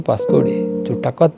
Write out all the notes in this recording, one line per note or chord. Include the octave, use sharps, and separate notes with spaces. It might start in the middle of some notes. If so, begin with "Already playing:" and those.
B4
F#3 A3 D4 A#4 C5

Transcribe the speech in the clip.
පස්කෝඩේ චුට්ටක්වත්